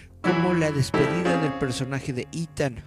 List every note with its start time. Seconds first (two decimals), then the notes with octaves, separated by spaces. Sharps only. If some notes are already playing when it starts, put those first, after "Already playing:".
0.24 E3 F#3 E4
0.94 F3 G3 A3 C4 E4 G4
1.25 C4 C#4 G#4 F5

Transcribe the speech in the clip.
como la despedida del personaje de Ethan